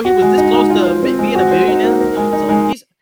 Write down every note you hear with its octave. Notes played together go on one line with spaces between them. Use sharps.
F#4
G#3
D#4
G#3
F4
C5
C4
G#3
F#4
C5
D#4
A#3
A#4
G#3
D#4
G#3